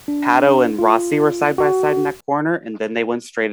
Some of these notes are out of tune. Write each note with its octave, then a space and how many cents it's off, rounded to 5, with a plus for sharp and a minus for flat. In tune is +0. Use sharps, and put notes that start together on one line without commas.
D4 -15
F4 -10
F#4 +25